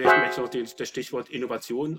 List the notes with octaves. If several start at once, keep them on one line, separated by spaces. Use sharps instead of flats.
F#4 G#4 C5 E5 F#5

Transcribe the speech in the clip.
ich noch den, das Stichwort Innovation